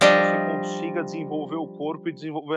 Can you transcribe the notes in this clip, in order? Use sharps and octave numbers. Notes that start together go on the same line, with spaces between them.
F3 G3 D4 D#5